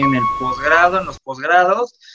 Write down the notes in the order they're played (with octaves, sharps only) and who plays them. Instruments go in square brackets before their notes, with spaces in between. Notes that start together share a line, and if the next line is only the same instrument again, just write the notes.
[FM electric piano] C#6